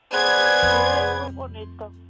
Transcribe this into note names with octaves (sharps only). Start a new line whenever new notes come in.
B3 G#4 B4 C5 D5 G#6